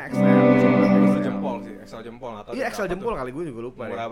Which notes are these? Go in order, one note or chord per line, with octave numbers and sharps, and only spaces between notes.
C3 G3 B3 D4